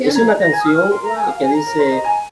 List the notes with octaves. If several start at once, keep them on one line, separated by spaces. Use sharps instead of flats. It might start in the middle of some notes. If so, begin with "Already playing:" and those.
A#5 G#6
A#6
G#5 G#6
D#6
F6
F6
A#4 C6
A#5
G#5
F5
G#5
A#5
A#4
C5
D#5
G#5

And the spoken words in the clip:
Es una canción que dice,